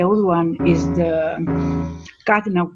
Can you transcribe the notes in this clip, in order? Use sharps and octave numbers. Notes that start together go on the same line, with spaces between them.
E2 C#3 F#3
E2 C#3 F#3